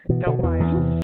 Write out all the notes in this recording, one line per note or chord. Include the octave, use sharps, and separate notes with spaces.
B2 E3
B2 D3
F3
E2 E3
E2
C3